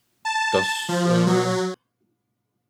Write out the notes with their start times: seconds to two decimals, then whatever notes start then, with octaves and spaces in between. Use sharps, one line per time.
0.25 A5
0.89 F3
1.27 F#3